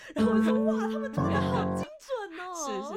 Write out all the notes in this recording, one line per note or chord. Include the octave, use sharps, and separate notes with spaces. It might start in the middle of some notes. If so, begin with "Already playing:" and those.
A3
F#1